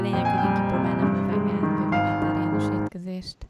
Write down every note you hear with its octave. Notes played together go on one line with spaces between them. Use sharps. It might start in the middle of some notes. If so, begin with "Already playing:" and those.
Already playing: A#2
F2 G5
G#5
G5
G3
C3
G2
G#3
D#3
G#1 F5
D#3
G#2